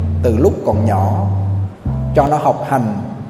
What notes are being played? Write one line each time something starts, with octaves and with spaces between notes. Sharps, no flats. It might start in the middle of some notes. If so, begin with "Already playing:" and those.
Already playing: F2 D3 A3 C4
G2 F3 D4
C2 C3 A3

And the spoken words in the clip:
từ lúc còn nhỏ. Cho nó học hành